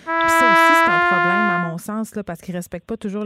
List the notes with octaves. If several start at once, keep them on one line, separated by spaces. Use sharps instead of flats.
E4
F4